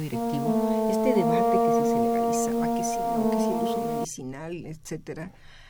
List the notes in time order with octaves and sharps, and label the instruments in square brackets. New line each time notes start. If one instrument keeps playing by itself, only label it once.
[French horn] A#3
A3
A#3
A#3
A#3
A3
A#3